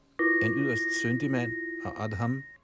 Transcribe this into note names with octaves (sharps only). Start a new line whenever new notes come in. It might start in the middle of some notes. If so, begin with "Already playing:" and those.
E4 F4 A#6